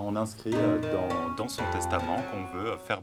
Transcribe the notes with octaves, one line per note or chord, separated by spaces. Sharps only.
A#2 D#4
D#3
C#4
F2 G3
F3 G#3
F#3